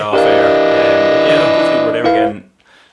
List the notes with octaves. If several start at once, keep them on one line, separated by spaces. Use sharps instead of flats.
E3 D4 G4 A#4 D#5 F5
E4 B4 F5